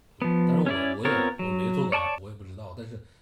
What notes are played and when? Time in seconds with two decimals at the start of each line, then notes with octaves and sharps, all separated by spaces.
0.22 F3 B3
0.66 C#4 E4 D5
1.05 B3 C4 F4 A#4 C#5
1.39 F#3
1.92 C#5 D5 A5 A#5 C#6